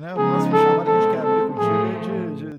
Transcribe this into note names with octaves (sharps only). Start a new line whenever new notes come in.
C#3 F3 G#3 B3 D#4 G#4
A4
B2 G#3 C4 A4
A4
A2 F3 A3 G#4